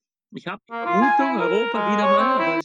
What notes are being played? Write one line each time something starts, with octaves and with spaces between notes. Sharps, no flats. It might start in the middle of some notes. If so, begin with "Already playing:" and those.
A#3
F4
G#5
E4
A#4
G#3
C#5
C4
E4